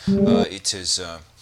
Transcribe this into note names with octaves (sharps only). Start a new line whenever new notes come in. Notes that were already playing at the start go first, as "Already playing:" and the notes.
G3
G#3
A#3